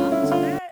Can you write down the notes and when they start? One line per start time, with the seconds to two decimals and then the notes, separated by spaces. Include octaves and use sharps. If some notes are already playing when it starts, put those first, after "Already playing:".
Already playing: G2 A3 C#4 F4
0.12 E4
0.22 D3
0.32 F4